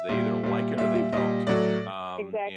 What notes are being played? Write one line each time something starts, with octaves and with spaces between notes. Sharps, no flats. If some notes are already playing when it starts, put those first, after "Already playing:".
Already playing: E5
A#2 G3
A#2 G3
A#2 G3 E5
E5
A#2 G3 D#5
A2 F#3 A3 D5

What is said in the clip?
They either like it or they don't. Um, exactly.